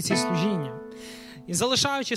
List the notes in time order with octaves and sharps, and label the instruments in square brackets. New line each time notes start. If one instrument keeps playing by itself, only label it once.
[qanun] A3 B3 A4 B4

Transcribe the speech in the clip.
ці служіння. І залишаючи